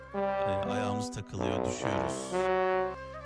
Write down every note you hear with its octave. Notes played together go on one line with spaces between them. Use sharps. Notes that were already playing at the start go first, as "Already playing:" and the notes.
G3
B3
B1
C2
F#3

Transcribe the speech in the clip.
e, ayağımız takılıyor düşüyoruz.